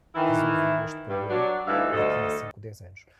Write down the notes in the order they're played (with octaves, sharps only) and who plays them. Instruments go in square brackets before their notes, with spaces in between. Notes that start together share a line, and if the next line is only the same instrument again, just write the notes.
[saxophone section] D#3 E3 E4
G2
F#3 D4
D2 G2 E3 D#4 E5 F5
D2 A4 D#5